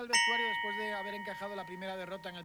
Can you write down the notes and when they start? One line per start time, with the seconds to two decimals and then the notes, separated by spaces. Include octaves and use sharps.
0.13 A#5 A#6 B6 C#7 F#7 G7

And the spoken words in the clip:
el vestuario después de haber encajado la primera derrota en el